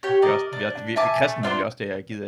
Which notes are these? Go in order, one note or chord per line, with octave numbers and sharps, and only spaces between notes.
G4 C#5
A#4 D5 D#5
D4
E5 G#5 A5 D6
A3
D4 F4 B4 C5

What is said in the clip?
Vi er også, vi er, også, vi, vi kristendom, det er også det, jeg gider